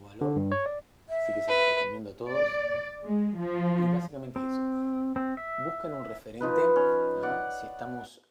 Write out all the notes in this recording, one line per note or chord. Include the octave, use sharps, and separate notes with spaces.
D3
G2
C#5
D5
E5
B4
D5
G#3
F3
C4
C4
E5
F3 D#4 B4
C#4
D5 F#5